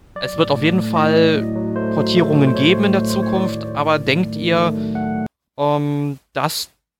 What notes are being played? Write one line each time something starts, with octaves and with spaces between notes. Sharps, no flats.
F#3 D5
A2
A3
A2
A2 D#5
A2
F#3
F#3
A3 C5
F#3
A3
A3
C5
A2 C#5
A2
A2
C5
A2
C#5
D#3 D5
D#3
D#3
F#3
A3
D#3
A3
F#3
A3 F#5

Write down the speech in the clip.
es wird auf jeden Fall Portierungen geben in der Zukunft, aber denkt ihr, ähm, dass